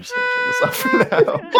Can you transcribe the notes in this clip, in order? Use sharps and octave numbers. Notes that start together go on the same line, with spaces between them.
B4
C5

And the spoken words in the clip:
just gonna turn this off for now.